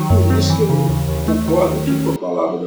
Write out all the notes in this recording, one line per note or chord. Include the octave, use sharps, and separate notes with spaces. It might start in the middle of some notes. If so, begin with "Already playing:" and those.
Already playing: D#3 F#3
F#2
C4
E3
C#3
D#2
D#2
A3
D#3
D#2
C#4